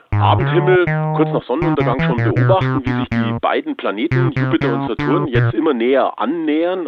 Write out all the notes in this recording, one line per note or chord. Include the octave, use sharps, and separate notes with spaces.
G#2
C#3
D3
D#3
D#3
C#3
E3
A#2
B2
C3
B2
A#2
C3
C3
C#3
D3
B2
A#2